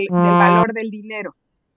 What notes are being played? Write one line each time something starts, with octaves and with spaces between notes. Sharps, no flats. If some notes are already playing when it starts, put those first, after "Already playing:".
F3